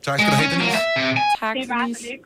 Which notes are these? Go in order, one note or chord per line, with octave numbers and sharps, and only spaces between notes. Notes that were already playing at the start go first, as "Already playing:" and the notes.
G#3
C#4
A#3
E5
C3
G#5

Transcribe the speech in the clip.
Tak skal du have, Denise. Ja. Tak, Det var så lidt.